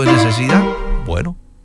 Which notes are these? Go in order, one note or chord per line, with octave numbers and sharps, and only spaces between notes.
E4 D5 F5 C6
G3 A#4 C6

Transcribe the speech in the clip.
de necesidad? Bueno,